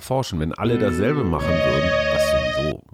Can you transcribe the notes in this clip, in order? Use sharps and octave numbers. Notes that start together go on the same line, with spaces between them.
B2 B3 A4
D2 C#5 D#5